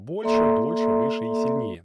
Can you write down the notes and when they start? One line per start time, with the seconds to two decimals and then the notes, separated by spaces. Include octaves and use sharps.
0.23 A#3 A4 D5 E5 A#5 C6